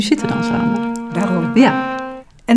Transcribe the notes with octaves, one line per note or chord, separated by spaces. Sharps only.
A#3
A#3
C4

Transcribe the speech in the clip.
zitten dan samen. Daarom. Ja, En